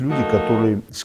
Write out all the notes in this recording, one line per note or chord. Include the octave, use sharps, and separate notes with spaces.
F3 A3 A#3 D#4 F#4 A#4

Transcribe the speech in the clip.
люди, которые, с